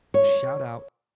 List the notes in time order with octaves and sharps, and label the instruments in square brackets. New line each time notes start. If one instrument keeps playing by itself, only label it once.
[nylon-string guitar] C#5